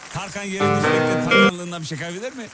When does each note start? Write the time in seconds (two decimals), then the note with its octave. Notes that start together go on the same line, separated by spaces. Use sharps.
0.60 G#2 D3 G4
0.82 B2 D#3 D#5
1.31 G3 A#3 B4 C5